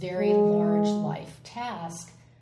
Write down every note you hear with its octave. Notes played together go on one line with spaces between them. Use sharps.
G#3